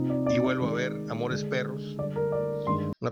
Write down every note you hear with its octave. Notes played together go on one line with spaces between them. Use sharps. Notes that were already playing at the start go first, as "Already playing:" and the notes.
Already playing: C3 F3 C4 D#4
D5
D5
D5
D#3 G#3 D#4
D3 G#3 D4
D3 G3 D4 D5
A#4
D5
G2 D#3 G#3 C6